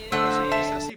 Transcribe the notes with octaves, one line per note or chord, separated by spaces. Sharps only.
D3 A3 C5 F#5 E6
E5 A5